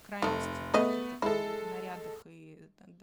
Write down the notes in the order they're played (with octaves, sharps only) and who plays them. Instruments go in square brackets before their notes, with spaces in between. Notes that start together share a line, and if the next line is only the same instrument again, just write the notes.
[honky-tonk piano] F1 [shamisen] D#3 A3
[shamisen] G#3 G#4 D#5 [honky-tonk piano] A3 B3
[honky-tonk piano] G#3 A4 [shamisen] E4